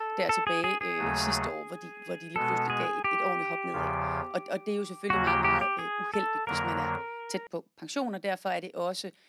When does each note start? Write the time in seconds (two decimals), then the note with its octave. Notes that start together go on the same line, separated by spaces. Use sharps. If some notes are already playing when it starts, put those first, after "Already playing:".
Already playing: A4
0.29 A4
0.47 G#4
0.64 G#4
0.81 G#4
0.98 D#2 C#3 F#3 A3
2.36 B2 G#3 B3 A4
2.70 G#4
3.04 G4
3.72 E2 C#3 F3
5.10 D#2 C#3 F#3 A#3 F#4
5.27 G4
5.44 G4
5.61 G4
5.79 G#4
6.14 A4
6.47 F2 D3 F#3 A#3 A#4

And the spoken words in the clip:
der tilbage øh, sidste år, hvor de, hvor de lige pludselig gav et, et ordentligt hop nedad. Og, og det er jo selvfølgelig meget, meget øh, uheldigt, hvis man er tæt på pension, og derfor er det også,